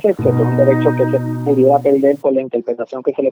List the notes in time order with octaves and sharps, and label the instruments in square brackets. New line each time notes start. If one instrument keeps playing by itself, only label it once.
[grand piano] B2 [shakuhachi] D#4